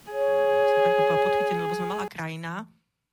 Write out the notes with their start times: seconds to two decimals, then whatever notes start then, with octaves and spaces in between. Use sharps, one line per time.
0.12 G#4 C#5